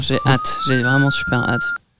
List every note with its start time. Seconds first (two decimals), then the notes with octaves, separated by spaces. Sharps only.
0.13 D6
0.36 D#6
0.59 E6
0.71 G6
0.82 F#6
1.06 F6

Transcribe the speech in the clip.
j'ai hâte. J'ai vraiment super hâte.